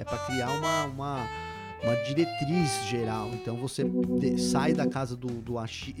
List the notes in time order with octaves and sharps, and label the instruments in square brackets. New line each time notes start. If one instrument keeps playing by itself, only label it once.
[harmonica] D4
F#5
A#4
E4
[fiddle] A4
D5
F5
G4
F#4
[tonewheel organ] F#3 B3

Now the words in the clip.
É para criar uma, uma uma diretriz geral. Então você sai da casa do, do achismo.